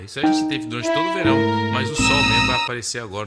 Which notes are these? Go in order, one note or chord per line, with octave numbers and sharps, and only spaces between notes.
D#4 G5
E4
G#2 A3 E4 A#4
A#1 G#2 C4 A#5 D#6 E6